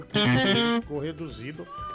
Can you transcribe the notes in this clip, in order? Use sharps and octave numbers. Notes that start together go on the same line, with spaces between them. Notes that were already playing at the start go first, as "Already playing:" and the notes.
G#3
B2
C4
G3
A#3